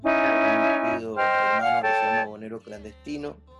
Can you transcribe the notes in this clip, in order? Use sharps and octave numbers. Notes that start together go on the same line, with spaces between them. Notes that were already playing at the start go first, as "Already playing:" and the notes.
C#4 D#4 E4 G#5
C5 D#5 G5 F6
F5 F#5 G#5 F6
A4 C#5 G5 A5